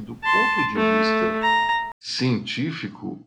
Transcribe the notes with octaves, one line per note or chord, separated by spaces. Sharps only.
A5 C6
A3
A#5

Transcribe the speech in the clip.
do ponto de vista científico,